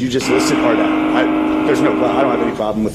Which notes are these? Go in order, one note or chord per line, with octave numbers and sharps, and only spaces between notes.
C3 D#3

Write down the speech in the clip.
you just listed are that. I, there's no I don't have any problem with